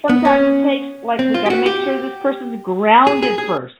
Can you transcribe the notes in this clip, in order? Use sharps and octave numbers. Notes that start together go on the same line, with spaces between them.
B3
C#4
C4
F4
G4
F#4
G4
G#4
G#4
G#4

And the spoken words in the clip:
sometimes it takes like we got to make sure this person's grounded first.